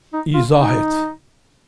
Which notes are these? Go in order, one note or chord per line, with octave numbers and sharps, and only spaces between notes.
D#4
F4
D#4